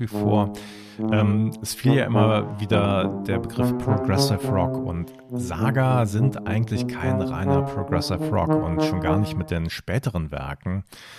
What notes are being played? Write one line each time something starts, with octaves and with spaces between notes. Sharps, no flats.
G#2
A2
A#2
G#2
F2
G2
A#2
B2
C3
C#3
C3
B2
A2
G#2
G#2
A2
B2
C3
C#3
D3
D#3
D#3
D#3
D#3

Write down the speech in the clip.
wie vor. Ähm, es fiel ja immer wieder der Begriff Progressive Rock und Saga sind eigentlich kein reiner Progressive Rock und schon gar nicht mit den späteren Werken.